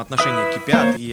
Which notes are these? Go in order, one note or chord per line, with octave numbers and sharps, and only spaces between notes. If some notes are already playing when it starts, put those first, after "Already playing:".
E4 B4 E5 D#6
A#3 C5 C#5